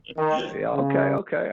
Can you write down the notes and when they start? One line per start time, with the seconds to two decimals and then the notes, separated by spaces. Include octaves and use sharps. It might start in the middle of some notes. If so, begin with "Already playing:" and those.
0.18 D#3
0.74 C#3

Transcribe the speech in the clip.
Yeah. Okay. Okay.